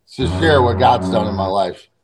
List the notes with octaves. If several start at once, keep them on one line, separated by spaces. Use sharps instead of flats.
E2
F#2